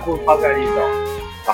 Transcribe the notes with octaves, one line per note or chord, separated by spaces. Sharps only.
B2 A#3 G#4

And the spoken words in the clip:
pro Pazari, então. Tá